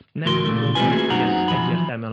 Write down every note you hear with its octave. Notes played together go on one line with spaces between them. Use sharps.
D2 A2 F#4 A#4 C6
A#2 E3 F#3 G3 A3
G3 G#3 C4 F4 B4 G#5
A3 A#3 C#4 F#4 G#4
F#2 C4 D#4 F#4 F#5 A#5
E3 F3 B5